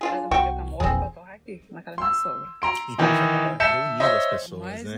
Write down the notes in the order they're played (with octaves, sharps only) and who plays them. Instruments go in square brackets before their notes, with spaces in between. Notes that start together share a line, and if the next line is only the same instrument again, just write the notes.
[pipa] D4 F4 G#4
[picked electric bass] C2 [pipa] F#4 G5 C#6
[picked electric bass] F1 A#1 E2 [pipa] C4 G#4
[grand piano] C6 E6
A#5 C6 D7
D#3 E3 D#4
E5 A5 G6 C#7 E7
C5 C#5 D#5 E5